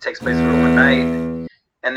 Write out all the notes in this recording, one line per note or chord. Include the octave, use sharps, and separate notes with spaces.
E2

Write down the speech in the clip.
takes place over one night. And